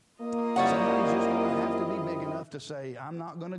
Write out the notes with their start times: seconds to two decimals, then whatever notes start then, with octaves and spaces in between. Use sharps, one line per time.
0.21 A#3 F4 D#5
0.56 F#2 G3 C4 E4 C#5 F#5